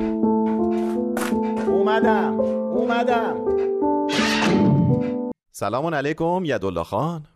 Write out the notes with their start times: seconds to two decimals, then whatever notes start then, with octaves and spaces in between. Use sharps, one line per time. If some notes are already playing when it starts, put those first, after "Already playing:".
Already playing: A3 E4
0.23 A3
0.59 F4
0.95 B3
1.32 A3
1.67 G4
2.02 A3
2.39 C5
2.74 B3
3.10 A4
3.46 G4
3.82 D4
4.18 A3
4.54 D4
4.89 B3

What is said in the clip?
اومدم. اومدم. سلام علیکم یدالله خان.